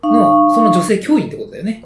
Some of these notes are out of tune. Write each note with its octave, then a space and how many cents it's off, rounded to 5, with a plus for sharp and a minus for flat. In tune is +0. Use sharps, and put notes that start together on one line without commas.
D#4 -45 F5 -25 C#6 -5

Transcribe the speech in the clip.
の、その女性教員ってことだよね。